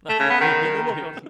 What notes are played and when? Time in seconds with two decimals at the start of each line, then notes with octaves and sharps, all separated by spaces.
0.09 A3
0.20 C#3
0.30 B3
0.41 D#3